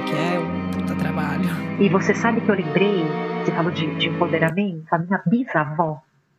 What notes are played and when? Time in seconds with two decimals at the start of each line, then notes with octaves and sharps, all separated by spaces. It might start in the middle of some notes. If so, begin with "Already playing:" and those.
Already playing: G3 C4 D#4 G4 C5
0.47 F#2 D#3 G#3 C4
1.54 G#2 E3 G3 C4
2.62 F3 A#3 D#4 F#4 A4
3.68 G2 E3 A3 C#4